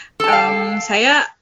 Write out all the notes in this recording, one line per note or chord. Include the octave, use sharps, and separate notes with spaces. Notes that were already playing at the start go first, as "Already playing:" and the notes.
A4 F5 G5 A5